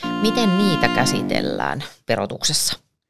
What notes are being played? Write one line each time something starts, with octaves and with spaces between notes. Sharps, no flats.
A#1 F4
A#1
G1